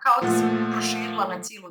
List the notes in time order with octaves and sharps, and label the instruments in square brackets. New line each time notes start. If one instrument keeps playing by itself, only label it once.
[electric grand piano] A#2 F3 A3 A4 F#5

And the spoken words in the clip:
kao da se proširila na cijelo